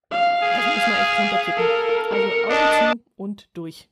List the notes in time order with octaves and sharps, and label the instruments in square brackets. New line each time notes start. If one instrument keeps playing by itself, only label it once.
[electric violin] F5
[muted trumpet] G#4
[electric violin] A4 A#4
A#4 C#7
[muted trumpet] D4 [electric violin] D#5 A5